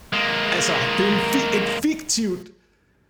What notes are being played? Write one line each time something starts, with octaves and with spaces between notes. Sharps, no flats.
G#3 A#3